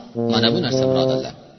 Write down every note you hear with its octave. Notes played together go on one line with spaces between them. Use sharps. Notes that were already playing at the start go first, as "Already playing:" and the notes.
A#2
C3